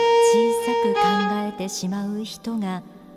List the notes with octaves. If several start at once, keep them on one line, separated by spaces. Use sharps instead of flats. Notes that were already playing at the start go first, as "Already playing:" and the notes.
Already playing: A#4
A#4
G#4